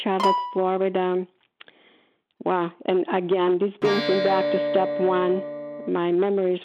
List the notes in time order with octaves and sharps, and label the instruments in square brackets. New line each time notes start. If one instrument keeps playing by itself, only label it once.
[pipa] B5 C6
[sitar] D3 A#3